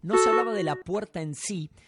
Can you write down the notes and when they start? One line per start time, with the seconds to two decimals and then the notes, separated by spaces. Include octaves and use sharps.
0.13 F#4 A4
0.32 F#4